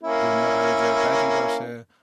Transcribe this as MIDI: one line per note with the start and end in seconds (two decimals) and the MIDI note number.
0.03 1.66 58
0.03 1.66 61
0.03 1.66 64